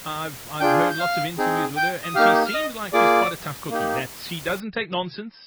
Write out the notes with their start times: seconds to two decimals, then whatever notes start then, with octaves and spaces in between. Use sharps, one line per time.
0.60 D4 F4 G#4 G5 G6
0.90 G6
0.99 F5 F6
1.38 C4 D#4 G#4
1.76 G5 G6
2.04 D#6
2.15 A#3 D#4 G4 F5 F6
2.46 F6
2.54 D#5 D#6
2.93 A#3 F4 G#4 D5 D6
3.71 A#3 D#4 G4